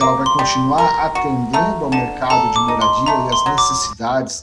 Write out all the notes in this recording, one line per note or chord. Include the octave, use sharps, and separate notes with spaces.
A#3 D6
C6
G3
C6
A#4
F#4
A3 A#5
D3 A5
A4 A#5
D6
D#4
C6
A3 A#5
C6
F#3
D6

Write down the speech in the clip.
ela vai continuar atendendo ao mercado de moradia e as necessidades